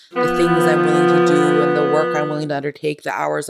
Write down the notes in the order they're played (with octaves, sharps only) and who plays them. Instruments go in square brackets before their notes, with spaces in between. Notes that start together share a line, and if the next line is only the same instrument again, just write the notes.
[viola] F3 [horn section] B3